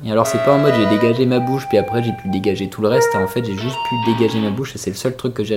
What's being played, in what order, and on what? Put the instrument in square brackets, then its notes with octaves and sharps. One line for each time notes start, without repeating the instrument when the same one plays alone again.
[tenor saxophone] C#3 [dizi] E5
[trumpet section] D#4 D#5 B5 [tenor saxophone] B4
[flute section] G5
A#4
[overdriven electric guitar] A4 E5
A#5
C#4 G4
E2 C#4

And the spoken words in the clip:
Et alors c'est pas en mode j'ai dégagé ma bouche, puis après j'ai pu dégager tout le reste. En fait j'ai juste pu dégager ma bouche et c'est le seul truc que j'ai